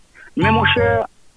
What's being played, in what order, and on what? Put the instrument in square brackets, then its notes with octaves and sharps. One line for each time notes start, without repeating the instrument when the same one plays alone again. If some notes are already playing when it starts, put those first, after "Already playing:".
[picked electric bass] F#2 C#3 C4 [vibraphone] A5 C#6
[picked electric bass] A1 F#2 [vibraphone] C#5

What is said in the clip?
Men mwen chè,